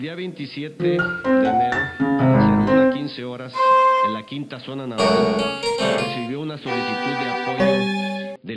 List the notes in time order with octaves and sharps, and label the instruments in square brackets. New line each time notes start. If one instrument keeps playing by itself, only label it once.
[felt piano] F3
F6
C4
F#5
A6
C#3
C3
G#1
C4
[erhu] C5
[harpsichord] C#2 F#2 A2 F#4 A#4 B5
C#4
A#4 A#5
C#3 G3 A3 C4
F4
[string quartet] B3 G4
[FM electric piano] G3 C#5 [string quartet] G#5 A6